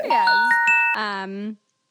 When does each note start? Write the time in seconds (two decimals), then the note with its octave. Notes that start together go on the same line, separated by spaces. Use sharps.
0.10 A#5
0.27 F#6
0.51 A#6
0.67 E7